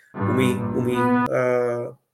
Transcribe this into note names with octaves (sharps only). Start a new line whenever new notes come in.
G2
A#1
B3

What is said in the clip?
umí, umí uh,